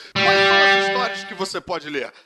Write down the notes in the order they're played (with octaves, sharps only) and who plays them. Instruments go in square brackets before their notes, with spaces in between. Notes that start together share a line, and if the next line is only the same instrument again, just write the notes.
[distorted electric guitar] G3